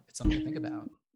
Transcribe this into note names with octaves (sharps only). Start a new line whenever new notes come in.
D#4